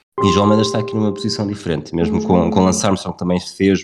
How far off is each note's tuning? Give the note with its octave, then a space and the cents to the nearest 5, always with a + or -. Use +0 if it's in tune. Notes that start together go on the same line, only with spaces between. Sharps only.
G4 +20 C6 +0
A3 -20 G#4 +35